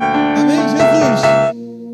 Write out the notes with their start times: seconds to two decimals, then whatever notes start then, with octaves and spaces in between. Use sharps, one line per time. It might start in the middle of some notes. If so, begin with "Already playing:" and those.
Already playing: D2 G5
0.14 D4
0.36 D3
0.58 A3
0.79 C#2 E5
1.01 C#2
1.23 C#2 E5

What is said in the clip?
Amém? Jesus.